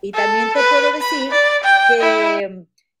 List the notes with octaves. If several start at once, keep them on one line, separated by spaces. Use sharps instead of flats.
A4
B4
B5
D5
G5
E4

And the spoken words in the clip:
Y también te puedo decir que,